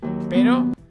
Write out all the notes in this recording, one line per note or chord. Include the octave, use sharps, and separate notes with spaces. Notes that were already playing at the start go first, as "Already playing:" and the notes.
D#2 D#3 F#3
B3